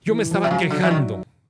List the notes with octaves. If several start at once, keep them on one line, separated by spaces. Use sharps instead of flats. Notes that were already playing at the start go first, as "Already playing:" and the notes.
E3
F3
C3
C#3 F#3
D3
E3
D#3